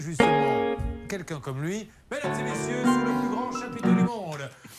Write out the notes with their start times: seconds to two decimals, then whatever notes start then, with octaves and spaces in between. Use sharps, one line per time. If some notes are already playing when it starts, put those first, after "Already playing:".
0.20 A#3 C#4 G#4
2.24 D2 A2 F#4 C#5 A5
2.49 E4 A#4 C5 D5
2.84 B3 A#4 F5 G5 C6
3.08 C#4
3.55 E6
3.83 C3 F3 F#3 A#3 A#4 D5